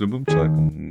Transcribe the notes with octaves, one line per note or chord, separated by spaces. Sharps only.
D#2 D#3 G#4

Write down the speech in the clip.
любым человеком